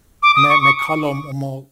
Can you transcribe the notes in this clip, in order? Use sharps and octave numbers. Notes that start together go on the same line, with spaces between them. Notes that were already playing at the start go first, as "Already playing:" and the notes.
D6
D#6
C#6
C#6